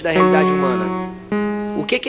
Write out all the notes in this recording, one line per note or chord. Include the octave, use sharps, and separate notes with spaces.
F#3 C#6
G#3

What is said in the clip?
da realidade humana. O que, que